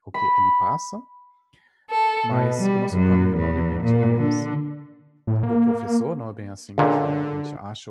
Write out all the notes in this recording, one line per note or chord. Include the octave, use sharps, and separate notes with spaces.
B5
A4
B2
G3
F#2
E2
A#2
D3
A2
A#3
C#2 A#2 D3